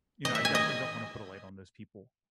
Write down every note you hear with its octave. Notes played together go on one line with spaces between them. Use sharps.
D#5
E5
G#5
D#5